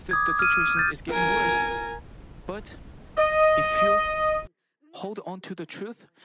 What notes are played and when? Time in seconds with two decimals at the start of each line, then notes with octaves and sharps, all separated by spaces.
0.11 D6 D#6 G#6
0.39 F6 D#7
0.77 G6 A6
1.10 A#4 G#5
3.16 D#5